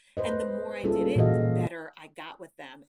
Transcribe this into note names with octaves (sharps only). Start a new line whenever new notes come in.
B4 C5 D#5
G3 A#3 C#4 F4 G#4 A4
A#2 E3 F#4 G#4 D#5 F5